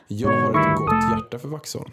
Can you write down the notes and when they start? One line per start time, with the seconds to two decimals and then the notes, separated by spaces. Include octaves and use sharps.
0.24 G#2 B2 C#5
0.54 D2 G2 D#3 E4 C#6
0.87 F1 A3 A4 D#6